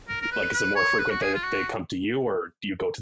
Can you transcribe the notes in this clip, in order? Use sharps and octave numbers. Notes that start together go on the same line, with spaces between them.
A#4
A#4
B4
B4
C#5
B4
F#4
G#4
F4
F#4